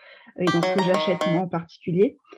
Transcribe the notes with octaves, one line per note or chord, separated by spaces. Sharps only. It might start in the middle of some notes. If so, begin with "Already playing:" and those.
G4
F#3
A#5
D#3
D#3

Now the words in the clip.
et dans ce que j'achète moi en particulier.